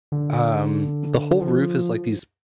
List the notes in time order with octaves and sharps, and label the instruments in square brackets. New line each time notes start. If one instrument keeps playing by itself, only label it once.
[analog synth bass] D3
F3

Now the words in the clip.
um, the whole roof is like these